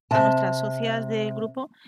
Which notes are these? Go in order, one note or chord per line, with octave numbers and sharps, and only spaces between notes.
C3 A5